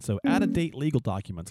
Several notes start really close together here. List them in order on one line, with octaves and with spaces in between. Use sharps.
C#4 A#3 G3